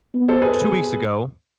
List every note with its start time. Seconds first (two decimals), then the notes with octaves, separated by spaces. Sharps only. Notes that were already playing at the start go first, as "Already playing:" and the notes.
0.14 B3
0.28 A4 C5
0.42 G#4 B4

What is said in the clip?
Two weeks ago,